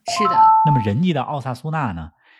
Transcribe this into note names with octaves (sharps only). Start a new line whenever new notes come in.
F5
C6
E6
A5